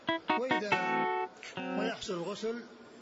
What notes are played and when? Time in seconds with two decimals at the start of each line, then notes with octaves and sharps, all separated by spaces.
0.09 E4
0.30 D#4 F#4
0.51 D#4 F#4
0.72 E3 A3 C4 F#4 A4
1.57 F#3 C4